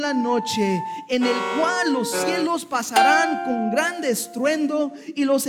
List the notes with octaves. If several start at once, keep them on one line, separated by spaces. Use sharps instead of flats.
A5
G3 F#4 A#4 C#5
D3 F#3
F4 F5 G5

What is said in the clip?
la noche, en el cual los cielos pasarán con gran estruendo y los